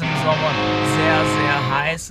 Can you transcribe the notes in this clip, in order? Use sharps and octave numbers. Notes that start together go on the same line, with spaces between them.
B1 C3
F#3 C5
G#2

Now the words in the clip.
im Sommer sehr, sehr heiß.